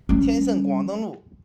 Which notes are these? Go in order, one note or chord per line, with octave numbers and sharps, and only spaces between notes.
G3 C#4